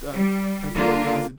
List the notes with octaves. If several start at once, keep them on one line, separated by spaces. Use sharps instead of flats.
G3
D3 A#3 F4